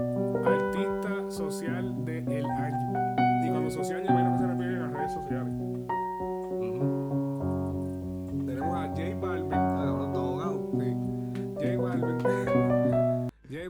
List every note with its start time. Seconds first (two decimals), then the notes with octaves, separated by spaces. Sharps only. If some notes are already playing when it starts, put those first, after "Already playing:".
Already playing: B2 D5
0.16 G3
0.35 A#4
0.46 G3 B4
0.76 G3
1.06 G3
1.37 G3
1.67 B2
1.97 B2
2.27 B2 C#5
2.44 A#5
2.49 G5
2.58 B2
2.72 G5
2.88 G3
2.95 F#5
3.18 B2 F#5
3.47 F#3
3.78 F#3
4.08 B2 G5
4.39 B2
4.69 F#3
4.95 A#5
4.99 F#3 G5
5.30 B2
5.60 F#3
5.89 F#3 A#5
6.20 F#3
6.51 F#3
6.80 C#3
7.11 C#3
7.40 F#2
7.71 F#2
8.01 F#2
8.32 C#3
8.61 F#2 G5
8.92 F#2
9.22 F#3
9.52 F#2 F#5
9.82 C#3
10.13 F#3
10.43 G3
10.73 B2
11.04 G3
11.34 G3
11.56 D5
11.64 B2
11.79 B4
11.94 B2
12.02 A#4
12.25 G3 B4
12.47 C#5
12.54 B2
12.70 D5
12.85 B2
12.93 E5